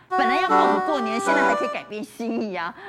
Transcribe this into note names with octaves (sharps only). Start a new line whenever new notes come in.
F#4
G3 D4 F#4 A4
G4
F#4
G4
G3 C#4 E4 B4
D5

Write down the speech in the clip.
本来要报股过年，现在还可以改变心意啊，